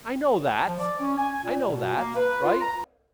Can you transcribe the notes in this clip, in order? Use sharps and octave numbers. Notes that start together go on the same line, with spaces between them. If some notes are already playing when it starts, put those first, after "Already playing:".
F3
D5
C#4
G#5
A#2
B2
A#3
B4
F4
A#5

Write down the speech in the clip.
I know that. I know that, right?